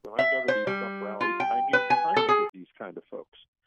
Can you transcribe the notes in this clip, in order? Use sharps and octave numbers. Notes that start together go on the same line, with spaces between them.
E5
C5
G3
F4
G5
B4
G#5
A4
G#4